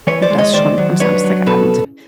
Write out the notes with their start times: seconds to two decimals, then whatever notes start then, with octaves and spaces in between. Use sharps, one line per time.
0.07 E3 B4 C#5
0.22 C5 D5
0.30 G#3
0.38 C#5 D#5
0.53 D#3 C5 D5
0.78 F#3
1.00 D4 B4 C#5
1.24 F#3
1.46 B2 A4 B4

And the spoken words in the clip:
und das schon am Samstagabend.